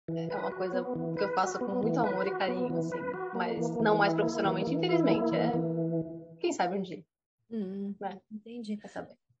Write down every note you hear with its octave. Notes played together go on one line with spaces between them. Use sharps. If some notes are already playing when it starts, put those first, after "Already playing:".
E3
B4
F#4
B3
E3
B4
F#4
B3
E3
B4
F#4
B3
E3
B4
F#4
A#3
E3
E3
E4
A#3
E3
E3
E4
A#3
E3
E3